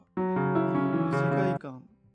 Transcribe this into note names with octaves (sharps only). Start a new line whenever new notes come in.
F#3
C#3
E4
C#4
E3
C#3
C#3